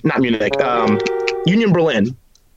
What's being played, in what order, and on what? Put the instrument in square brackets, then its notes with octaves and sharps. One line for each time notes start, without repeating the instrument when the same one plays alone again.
[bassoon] C#3
[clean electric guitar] F#4 G4 [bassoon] A#4